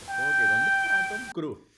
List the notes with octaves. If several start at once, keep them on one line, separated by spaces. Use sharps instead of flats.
G5